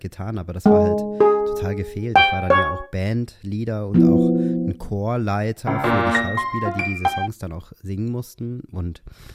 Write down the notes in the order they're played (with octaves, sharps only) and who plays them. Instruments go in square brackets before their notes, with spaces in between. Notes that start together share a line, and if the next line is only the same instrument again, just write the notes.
[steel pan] G#3
G#4
G5
C#5
[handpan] F3 B3 E4
[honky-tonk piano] C#2
A#2
A#6
C6
F4
D7
G5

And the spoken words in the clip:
getan, aber das war halt total gefehlt. Ich war dann ja auch Bandleader und auch ein Chorleiter für die Schauspieler, die diese Songs dann auch singen mussten und